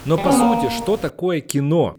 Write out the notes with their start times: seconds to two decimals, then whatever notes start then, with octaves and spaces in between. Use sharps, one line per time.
0.18 G3
0.25 C#4
0.33 B3
0.40 A#3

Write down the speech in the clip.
Но по сути, что такое кино?